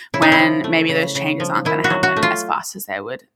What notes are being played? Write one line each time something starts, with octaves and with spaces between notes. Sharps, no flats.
C#3 E4
D#4
E4
F3
A3
C#3
C#3
F3
D#3 E4
F#4
F#3
F#4
A3
F4